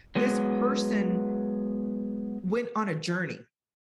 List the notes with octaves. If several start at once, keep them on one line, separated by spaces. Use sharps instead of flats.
F#3 G#3 B3